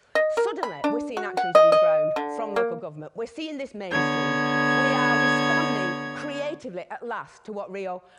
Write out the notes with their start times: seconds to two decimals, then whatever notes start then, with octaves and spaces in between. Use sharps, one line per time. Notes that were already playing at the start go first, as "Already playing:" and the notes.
0.15 D#5
0.37 A#4
0.63 B5
0.84 D4
1.17 F#4
1.37 F#5
1.55 D#5
1.72 D#5
2.16 D3
2.56 A#3
3.90 D3 B3 C#5 G#6